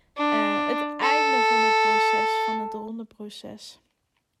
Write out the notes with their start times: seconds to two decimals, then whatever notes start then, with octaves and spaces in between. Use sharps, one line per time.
0.17 D4
1.02 A4